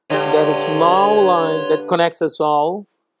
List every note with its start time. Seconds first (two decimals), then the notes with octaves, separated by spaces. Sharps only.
0.10 D3 G4 B4 C#5 F5 C6